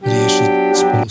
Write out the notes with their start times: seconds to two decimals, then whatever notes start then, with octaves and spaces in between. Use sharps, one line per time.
0.03 F#3 B3 D4 G4
0.72 F#3 B3 D4 G4